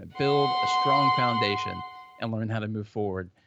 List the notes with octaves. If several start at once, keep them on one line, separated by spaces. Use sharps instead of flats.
F#5 C6